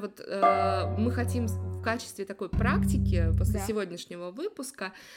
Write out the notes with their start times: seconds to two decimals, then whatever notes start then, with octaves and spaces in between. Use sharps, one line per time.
0.42 F#2 F#3 D5 F5 F#5 D6
2.53 C#2 G2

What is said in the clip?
Вот э, мы хотим в качестве такой практики после да. сегодняшнего выпуска